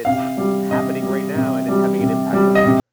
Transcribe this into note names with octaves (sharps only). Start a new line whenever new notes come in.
C3 F5
G3
C3 D#5
G3
C3
G3
C3
G3
D#5
C3